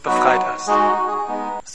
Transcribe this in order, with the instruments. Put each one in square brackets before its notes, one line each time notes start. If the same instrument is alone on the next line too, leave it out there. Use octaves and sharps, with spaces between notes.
[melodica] F#3 B3 D#4 F#4 B4
G#3 D#4 F#4 G#4
F#4
G#4
G#3 B3 D#4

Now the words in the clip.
befreit hast, dass